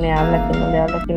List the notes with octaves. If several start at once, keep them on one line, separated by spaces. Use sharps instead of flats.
E2 E3 A#3 F5
F5
E5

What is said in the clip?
le habla quién no le habla quién